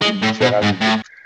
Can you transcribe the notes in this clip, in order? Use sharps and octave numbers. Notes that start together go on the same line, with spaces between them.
G#3
A2
B2
G#2
A2